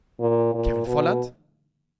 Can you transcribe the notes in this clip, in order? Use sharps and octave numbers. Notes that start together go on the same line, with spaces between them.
A#2
A#2
B2